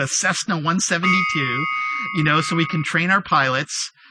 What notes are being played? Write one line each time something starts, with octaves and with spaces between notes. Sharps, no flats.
C#6 D#6 C7 C#7